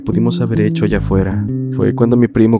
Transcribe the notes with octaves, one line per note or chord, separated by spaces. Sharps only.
F3
E3
G#1
G#2
C3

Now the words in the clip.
pudimos haber hecho allá afuera fue cuando mi primo